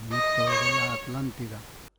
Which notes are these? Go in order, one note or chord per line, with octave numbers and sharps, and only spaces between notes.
D#5
C#5